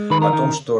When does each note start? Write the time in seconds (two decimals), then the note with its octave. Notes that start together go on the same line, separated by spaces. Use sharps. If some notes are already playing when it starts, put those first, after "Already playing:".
Already playing: G#3
0.10 D#3 B4
0.22 A#4
0.33 D#3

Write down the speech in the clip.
о том, что